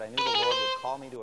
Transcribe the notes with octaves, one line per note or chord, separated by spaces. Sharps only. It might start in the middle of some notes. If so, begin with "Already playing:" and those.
B4
A#4
G#4
B4
C5